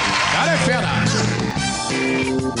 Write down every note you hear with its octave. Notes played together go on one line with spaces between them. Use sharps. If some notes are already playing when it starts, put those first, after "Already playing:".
C6
E3
C5
A#2
G#3
A4
G#3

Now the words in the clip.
Cara é fera!